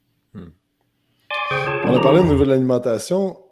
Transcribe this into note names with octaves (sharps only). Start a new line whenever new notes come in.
D5 G#5 C6 D6
C#3 G#4 C5 G5 C#6
F4 G#4 C#5 A5
D3 F#3 G3 B3 C#4 D4
D#3 D4 D#4 G4 A#5
E2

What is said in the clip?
hmm. Puis on a parlé au niveau de l'alimentation.